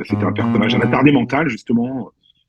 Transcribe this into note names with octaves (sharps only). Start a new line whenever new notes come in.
G#2
A#2
B2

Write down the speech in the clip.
C'était un personnage, un attardé mental, justement.